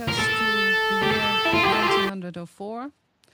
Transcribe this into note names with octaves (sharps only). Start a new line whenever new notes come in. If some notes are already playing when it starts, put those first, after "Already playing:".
A#4
A4
G4
A4
E4
F4
G4
A4
F4
G4